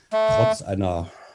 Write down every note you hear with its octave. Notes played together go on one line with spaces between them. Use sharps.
A3